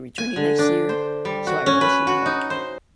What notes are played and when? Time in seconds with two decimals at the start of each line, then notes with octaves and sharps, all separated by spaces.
0.18 G#5
0.36 D3
0.59 D4
0.89 C5
1.25 G3
1.47 F#4
1.66 C#4
1.81 B4
2.07 F#4
2.26 D#4
2.50 C5